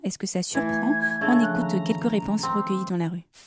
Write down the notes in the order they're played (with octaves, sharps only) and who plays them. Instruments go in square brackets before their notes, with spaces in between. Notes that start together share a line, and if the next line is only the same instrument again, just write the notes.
[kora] E3 [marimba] A3 E4 B4 [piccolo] G#6
[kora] C#3 A3 [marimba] D4
[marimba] F3 [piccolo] F#6
[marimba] D#3 [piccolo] A#5
[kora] C4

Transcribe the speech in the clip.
Est-ce que ça surprend? On écoute quelques réponses recueillies dans la rue.